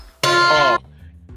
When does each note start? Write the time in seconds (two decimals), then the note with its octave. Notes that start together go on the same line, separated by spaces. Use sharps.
0.24 F4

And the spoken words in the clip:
uh,